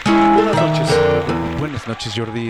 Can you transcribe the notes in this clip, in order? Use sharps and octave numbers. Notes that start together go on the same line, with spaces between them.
G#3 C#4 E4
A4
D#3 E5
F2 D3 A#4
E2